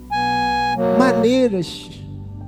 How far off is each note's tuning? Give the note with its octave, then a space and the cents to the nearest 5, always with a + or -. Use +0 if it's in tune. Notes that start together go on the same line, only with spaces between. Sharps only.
B3 -15 G#5 +0
F#3 -5 A#3 +0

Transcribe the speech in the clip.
maneiras,